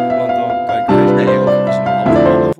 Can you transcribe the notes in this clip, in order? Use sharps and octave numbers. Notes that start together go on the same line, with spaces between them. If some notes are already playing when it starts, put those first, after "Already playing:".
Already playing: B2 B3 E4 E5 F5
E5
F5
F5
F5
C3 G3 D4 F4 A5
B4
C5
D5
E5
F5
F2 D3 A3 E4 E5
D5
C5